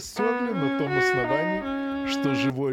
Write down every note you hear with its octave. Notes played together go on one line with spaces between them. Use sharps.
B3
C#4
F#4
D#4
C#4